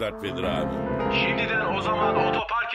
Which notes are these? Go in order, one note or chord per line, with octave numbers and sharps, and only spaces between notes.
A3
C3
C#2
F3
A3 A#4
C3 B4
G#4 A#4
C#2
F3
A3
D3
G2
F3
A3 G4 A4
D3 F4 G4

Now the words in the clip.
Dert Vedir abi. Şimdiden o zaman otopark